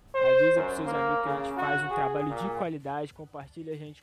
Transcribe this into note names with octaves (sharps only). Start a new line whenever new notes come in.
C5
F#2
A#3
C#3
F#4
G#4
A#2